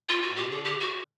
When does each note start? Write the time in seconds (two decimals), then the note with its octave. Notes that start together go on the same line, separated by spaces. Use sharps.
0.09 F4
0.22 F#4
0.36 G4
0.51 G#4
0.65 G4
0.80 F#4